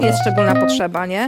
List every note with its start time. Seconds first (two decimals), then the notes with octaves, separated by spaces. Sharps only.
0.03 A#2 F5
0.20 F#5
0.26 A#2
0.38 D#5
0.49 C4
0.55 D#5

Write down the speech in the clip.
nie jest szczególna potrzeba, nie?